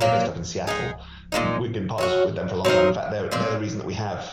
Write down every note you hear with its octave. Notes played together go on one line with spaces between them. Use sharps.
A#2 F#3 A#3
G#3 D#4 G#4
A#2 F3 G#3 D#4
F#3 C#4 F#4
F#3 C4 D#4 A#4
A#2 G#3 C4